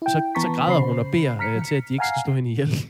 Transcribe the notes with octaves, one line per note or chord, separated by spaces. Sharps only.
E4 G5
E3 B3 A5 A#5 C#6 B6
C#3 C5 B5 C7
A#5 F6 B6 C#7
F5 F#5 G#5 A#5 F6 C7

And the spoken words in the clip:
Så, så græder hun og beder øh, ja. til, at de ikke skal slå hende ihjel,